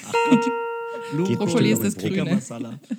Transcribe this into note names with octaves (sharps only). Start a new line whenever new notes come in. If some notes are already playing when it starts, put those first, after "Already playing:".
A#4 A#5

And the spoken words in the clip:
Ach Gott. Blumenkohl. Brokkoli ist das Tikka. Masala.